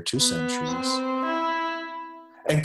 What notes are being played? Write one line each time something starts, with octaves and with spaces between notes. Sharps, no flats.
B3
C4
E4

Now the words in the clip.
two centuries. And